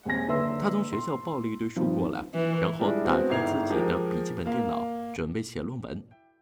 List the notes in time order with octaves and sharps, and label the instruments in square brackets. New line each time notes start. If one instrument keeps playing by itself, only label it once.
[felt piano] D#1 G#3 C4 G#5 A#6
F#1 D3 B4 E5 C6 E6
C6
G2 D#3 F3 C4
[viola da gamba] E3
[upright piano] G3 G#3 D4 E4
G#3 B3 C4 F#4
G1 G#2 E4 G#6 C7 F7
F3 G#3 G4 A#4
A#3 F5